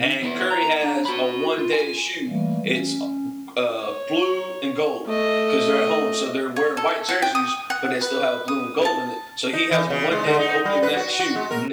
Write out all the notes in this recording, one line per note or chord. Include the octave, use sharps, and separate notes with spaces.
B3 E4
A#5
D4
F#4 B5
F4
G#5
E3 G3 A3 A#3
C#4
C#5
A3 D#5
C#5
A4
F#5
G5
D#6
F#5
B4
D#6
A5
D#4
E3
C#3
G#3
D3
D#4
G3
B4
F#4
F#4
G#3
A#4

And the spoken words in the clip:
And Curry has a one day shoe. It's uh, blue and gold because they're at home, so they're wearing white jerseys, but they still have blue and gold in it. So he has a one day opening night shoe. Mhm.